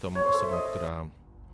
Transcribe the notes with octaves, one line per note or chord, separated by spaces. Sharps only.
C#5
C5
A4
E5
D#5